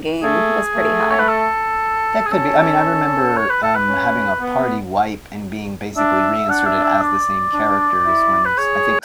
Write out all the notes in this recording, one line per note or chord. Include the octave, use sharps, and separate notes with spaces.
A3 G#4
A3
C#5
B4
A4
G#4
C#4 A4
C#5
B4
A4
B4
C#4
B3
D4 E5
D4 F#5
E5
E5
D5
D4
E4
B4
G#4 C#5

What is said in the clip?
game was pretty high. That could be. I mean, I remember um, having a party wipe and being basically reinserted as the same characters when I think